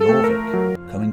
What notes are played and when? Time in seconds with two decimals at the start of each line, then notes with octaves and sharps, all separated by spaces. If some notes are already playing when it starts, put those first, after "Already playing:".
Already playing: A4
0.09 A3
0.24 A#4
0.54 F#3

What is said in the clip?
Jorvik coming